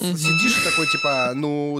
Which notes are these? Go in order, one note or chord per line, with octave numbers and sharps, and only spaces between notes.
E6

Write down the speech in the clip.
угу. сидишь такой, типа, ну,